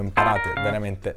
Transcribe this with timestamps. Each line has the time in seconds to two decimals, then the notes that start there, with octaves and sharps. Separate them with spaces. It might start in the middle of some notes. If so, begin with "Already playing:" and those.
0.17 B3 E4 F4 A4 C5
0.36 A#4
0.57 C#3 F5